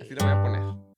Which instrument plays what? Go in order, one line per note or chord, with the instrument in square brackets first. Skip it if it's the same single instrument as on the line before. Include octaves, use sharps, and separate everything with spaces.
[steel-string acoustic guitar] G2